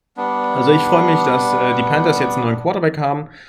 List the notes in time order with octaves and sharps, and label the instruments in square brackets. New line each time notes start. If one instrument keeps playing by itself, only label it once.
[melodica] G3 B3 D4